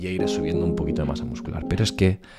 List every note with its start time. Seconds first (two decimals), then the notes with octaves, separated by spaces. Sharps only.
0.19 G#3 C4
0.54 F3 G#3
0.90 F#3 A#3
1.62 G#3 C4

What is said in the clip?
ya irá subiendo un poquito de masa muscular. Pero es que